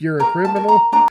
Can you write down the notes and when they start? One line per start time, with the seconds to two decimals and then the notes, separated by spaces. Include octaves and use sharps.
0.20 A#4 A#5
0.45 A5
0.56 A#4
0.68 A#5
0.92 D4 A#5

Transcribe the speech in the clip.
you're a criminal.